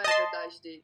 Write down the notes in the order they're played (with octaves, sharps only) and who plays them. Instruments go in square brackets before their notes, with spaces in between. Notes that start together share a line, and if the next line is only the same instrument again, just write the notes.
[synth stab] D#5
A5
C6